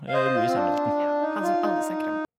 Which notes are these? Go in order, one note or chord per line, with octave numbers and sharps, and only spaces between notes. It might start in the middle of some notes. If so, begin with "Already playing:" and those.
F5
C5 D#5
F4
C4
D4
D#4
F4
D#4